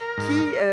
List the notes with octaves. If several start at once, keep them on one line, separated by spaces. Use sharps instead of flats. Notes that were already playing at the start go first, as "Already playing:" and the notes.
Already playing: A#4
G#2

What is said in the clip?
qui